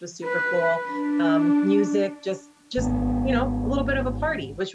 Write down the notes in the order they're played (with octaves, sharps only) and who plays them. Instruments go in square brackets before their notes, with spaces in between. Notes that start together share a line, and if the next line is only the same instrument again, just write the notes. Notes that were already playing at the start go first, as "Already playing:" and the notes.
[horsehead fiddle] B4
D4
[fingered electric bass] G#1 B3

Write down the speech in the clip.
was super cool. Um, music, just just you know, a little bit of a party, which